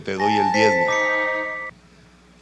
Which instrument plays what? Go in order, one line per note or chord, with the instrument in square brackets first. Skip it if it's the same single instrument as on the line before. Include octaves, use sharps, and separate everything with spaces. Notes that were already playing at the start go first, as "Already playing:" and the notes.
[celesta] G#5 [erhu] A5 [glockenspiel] A#6
[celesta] C5 [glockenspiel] B6 C#7
[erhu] D#4 [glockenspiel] D6 B6 C#7